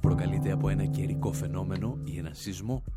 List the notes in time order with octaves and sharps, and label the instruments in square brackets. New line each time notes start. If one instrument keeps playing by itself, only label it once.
[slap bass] D3 E3 A#3 C4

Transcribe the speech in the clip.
προκαλείται από ένα καιρικό φαινόμενο ή ένα σεισμό